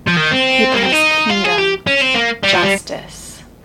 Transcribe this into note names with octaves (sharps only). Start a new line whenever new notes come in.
F3
D#3
C4
A#3
C4
D#4
F4
G#4
G4
C#4
C4
A#3
G3
F3
G3